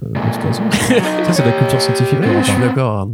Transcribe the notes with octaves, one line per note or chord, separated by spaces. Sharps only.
A#2 G#3
F#3 D#4
G4 C#5
B3 C4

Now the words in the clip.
de toute façon. ça c'est de la culture scientifique. Ouais, je suis d'accord.